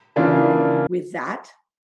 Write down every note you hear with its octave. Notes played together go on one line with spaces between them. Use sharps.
C#3 E3 A#3 D4 F4